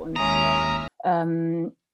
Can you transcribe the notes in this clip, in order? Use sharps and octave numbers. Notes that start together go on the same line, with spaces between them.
D#2 G#3 C#4 E4 E5 A#5 D#6 F6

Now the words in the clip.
Und ähm,